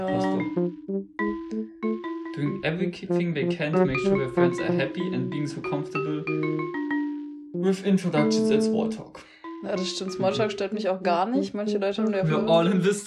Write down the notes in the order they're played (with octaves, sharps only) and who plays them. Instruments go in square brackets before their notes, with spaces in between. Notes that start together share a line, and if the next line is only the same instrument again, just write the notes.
[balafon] D4
D4
D#4
[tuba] F3
G3
[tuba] G#3 [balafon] E4
[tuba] A3
[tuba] A3 [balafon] F4
[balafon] E4
E4
[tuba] G3 [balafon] F4
[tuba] F3
F3
F3
[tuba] F#3 [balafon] G4
[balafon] F#4
[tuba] G3
[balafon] F4
[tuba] F3 [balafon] F4
[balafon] F4
E4
[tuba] F3
[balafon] D#4
[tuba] F#3 [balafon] E4
[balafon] E4
F#4
G4
[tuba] D#3 [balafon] F#4
[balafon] F4
F4
D4
D4
[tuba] F3
G3
[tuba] A3 [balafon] D#4
[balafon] E4
F4
F#4
G#4
G4
[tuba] A3
G3
G3
G#3
[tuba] A3 [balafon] A4
[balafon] G4
[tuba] A3 [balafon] F#4
[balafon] A4